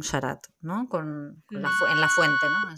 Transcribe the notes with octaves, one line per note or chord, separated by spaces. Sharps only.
C#6 F#6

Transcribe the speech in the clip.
Sharat, ¿no? Con, con la, Mm, en la fuente, ¿no? O